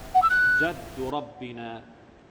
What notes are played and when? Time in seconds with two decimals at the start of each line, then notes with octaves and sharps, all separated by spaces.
0.14 F#5
0.22 E6
0.30 F#6